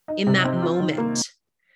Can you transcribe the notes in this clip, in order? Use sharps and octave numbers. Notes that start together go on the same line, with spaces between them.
D#4
C3
C4
F4
D#3
A#3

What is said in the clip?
in that moment